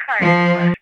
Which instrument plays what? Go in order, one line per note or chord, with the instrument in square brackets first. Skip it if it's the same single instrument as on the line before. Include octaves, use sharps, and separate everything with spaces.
[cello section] F3